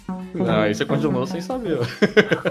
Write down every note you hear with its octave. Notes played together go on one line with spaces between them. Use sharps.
F#3
F#3
E3 A3
E3 A3
F#3
F#3
E3
F#3